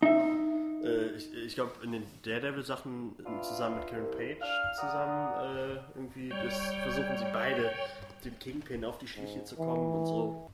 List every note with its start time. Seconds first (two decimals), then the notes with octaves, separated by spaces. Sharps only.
0.02 D#4 E5
3.25 B3 D4 E4 F4 F5
3.97 C2
4.41 D4 F5 F6
4.79 D5 F#5 A#5 D#6
6.31 G3 C#5 G5
9.16 G#2
9.58 E3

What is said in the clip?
Genau. Äh, ich ich glaube, in den Daredevil-Sachen zusammen mit Karen Page zusammen äh, irgendwie, das versuchen sie beide, dem Kingpin auf die Schliche zu kommen und so.